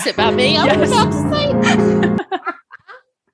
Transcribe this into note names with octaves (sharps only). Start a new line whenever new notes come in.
G#1 F#4 G#4
F#2 D3
G#1 F#4 G#4
F#2 D3
A#1
A#2 F3 G#3 C4
A#1 F#4 G#4